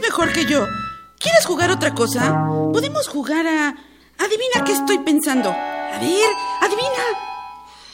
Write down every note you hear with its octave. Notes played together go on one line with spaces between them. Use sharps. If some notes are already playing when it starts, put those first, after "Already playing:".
C2 A2 C3 C#5 G#6 A6 B6
E6
F#3
A2 C#4
D#3
C#4
D4 F#4 E5 G#5
A4 G5 G#5 B5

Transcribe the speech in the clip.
mejor que yo. ¿Quieres jugar otra cosa? Podemos jugar a... Adivina qué estoy pensando. A ver, adivina